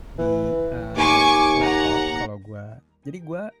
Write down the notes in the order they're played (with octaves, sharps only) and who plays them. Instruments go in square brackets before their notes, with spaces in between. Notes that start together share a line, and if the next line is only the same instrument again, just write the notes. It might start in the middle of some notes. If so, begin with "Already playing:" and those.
[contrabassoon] E3
[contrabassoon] D#2 [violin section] G#5 C#6 D6
[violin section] F#5 A#5